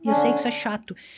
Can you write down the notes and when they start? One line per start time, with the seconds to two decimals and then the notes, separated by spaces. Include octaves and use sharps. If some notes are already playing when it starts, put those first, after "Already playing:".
0.07 C#4
0.11 D4
0.15 D3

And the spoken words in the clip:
E eu sei que isso é chato.